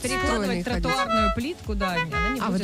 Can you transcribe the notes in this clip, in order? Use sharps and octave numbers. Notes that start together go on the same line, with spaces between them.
F#4
G#4
C#5
E5
C#5
B4
G#4